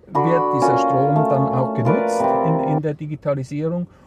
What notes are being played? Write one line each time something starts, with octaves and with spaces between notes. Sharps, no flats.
D3 F#4 B5
C#4 F4 A#4
A3
F4 A#4 B4 D5
C3 C4